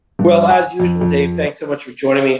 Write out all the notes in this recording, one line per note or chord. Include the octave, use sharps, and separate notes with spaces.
G2
G#5
F2
F2